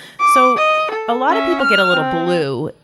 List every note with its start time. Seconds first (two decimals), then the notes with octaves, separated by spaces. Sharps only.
0.20 D6
0.57 D#5
0.92 A4
1.28 C#4 E5
1.62 F6
1.92 C4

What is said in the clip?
So a lot of people get a little blue.